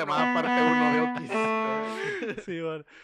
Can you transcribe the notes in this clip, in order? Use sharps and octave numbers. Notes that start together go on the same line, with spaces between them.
B3
B3
A3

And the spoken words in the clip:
llamaba parte 1 de Okis. Sí, bueno.